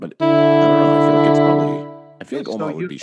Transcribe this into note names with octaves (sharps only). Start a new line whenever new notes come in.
D3 E4